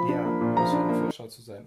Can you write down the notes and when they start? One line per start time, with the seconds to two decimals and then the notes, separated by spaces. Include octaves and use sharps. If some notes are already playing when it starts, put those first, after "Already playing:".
Already playing: F3 B5
0.08 D4
0.25 A#3
0.41 A#2
0.56 F3 A#5
0.72 D4
0.89 A#3